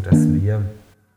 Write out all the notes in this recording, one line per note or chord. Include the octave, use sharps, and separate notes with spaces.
D#3 A#3 D4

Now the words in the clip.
dass wir